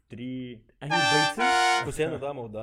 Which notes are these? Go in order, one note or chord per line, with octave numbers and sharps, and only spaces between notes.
D4 G5 A5
F4 A#4 F#5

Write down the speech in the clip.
Три. они бойцы. Хусейн Адамов, да.